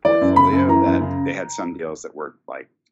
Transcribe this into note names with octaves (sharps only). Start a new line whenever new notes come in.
E3 D5
F#2
C#3 B5
F#2
E3 A#5
F#2
C#3